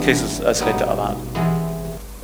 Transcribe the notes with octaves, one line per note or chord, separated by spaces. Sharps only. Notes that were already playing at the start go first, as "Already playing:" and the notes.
Already playing: E3 G3 B3 D4
B2 G3 B3 D#4
C3 E3 G#3 B3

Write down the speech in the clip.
Christus als Retter erwarten.